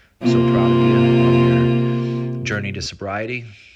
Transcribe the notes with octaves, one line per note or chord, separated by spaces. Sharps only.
C3 A#3 F4